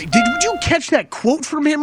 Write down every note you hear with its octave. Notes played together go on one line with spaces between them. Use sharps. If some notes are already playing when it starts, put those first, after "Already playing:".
F5